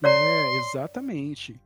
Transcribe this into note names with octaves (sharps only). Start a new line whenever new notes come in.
C#5 D5 A#5 C6